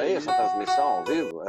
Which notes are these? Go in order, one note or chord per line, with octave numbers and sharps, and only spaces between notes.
F#4
F#4
B4